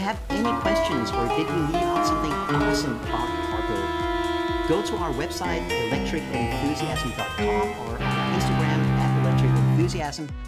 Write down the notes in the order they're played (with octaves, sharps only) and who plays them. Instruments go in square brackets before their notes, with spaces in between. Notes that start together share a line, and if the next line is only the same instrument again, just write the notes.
[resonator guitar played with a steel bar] C#4
A#2
E4
G3
G4
G#4
D3
F4
G#2
G3
D3
G#3
[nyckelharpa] E4 F4
[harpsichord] F2
A#4
C2
A#2
C3
D#3
D#5
C5
G#2
[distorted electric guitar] C2 G4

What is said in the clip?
have any questions, or did we leave out something awesome about Harpo? Go to our website, electricenthusiasm.com, or on Instagram at electricenthusiasm,